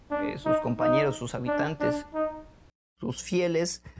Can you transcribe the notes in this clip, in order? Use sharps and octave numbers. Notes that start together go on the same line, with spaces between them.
D4
D#4
D#4
D4
D4
D#4